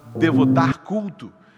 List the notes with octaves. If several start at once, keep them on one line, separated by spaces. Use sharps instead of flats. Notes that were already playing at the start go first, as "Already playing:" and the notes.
A#2
C3
C#3